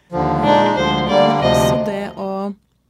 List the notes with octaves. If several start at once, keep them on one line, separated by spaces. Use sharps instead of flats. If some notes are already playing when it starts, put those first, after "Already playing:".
D#2 D3 F3
A#2 G#3 D4 D#4
D2 D3 F3 C5
D3 G3 A#3 D5
D2 C3 F3 D#5